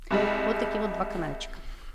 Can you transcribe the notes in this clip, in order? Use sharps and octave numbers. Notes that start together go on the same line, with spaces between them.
C2 G3 G#3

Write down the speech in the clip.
От такі от два канальчика.